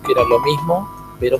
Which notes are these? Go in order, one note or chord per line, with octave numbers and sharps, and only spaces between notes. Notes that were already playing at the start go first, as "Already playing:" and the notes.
D6
C#6
B5
B5